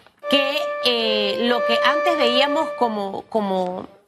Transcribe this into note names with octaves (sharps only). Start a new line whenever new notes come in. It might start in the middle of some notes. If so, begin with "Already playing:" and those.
D5
D5
C5
D5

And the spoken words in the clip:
que eh, lo que antes veíamos como, como